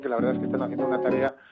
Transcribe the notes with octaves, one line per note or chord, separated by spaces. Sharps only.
A2 D3 F#3
F#4 C5 G#5
C2 G2 A3 C5 B5 D#7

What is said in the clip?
que la verdad es que están haciendo una tarea